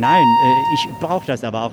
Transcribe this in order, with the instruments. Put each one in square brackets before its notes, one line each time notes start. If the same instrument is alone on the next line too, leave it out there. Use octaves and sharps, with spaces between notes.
[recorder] A#5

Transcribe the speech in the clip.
Nein, äh, ich brauche das aber auch.